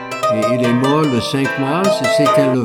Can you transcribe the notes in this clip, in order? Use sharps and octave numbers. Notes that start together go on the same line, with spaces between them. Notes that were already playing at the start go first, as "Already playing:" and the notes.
Already playing: B2 G3 C4
E5
D#5
D#5
C3 D#3 D5
D5
D5
E3 A3 C4
D#5
E5
A#2 F3 G#3 D#5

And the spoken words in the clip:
et il est mort le 5 mars et c'était la